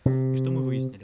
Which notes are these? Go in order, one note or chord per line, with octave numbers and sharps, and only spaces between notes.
C3